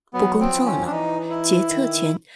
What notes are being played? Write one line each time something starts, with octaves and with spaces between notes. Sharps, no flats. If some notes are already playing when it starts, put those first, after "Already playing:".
F#3 B3
C4
F3
C#4
D4
E3 D#4
E4
D#3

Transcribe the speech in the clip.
不工作了，决策权